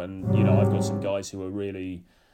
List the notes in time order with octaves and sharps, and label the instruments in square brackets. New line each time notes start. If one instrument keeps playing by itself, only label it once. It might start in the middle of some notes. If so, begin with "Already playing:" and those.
[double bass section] G#2 C3 F#3 G3